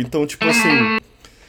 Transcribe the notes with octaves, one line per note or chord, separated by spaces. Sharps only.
A3
A#3
A3
A#3
A3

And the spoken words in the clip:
Então, tipo assim.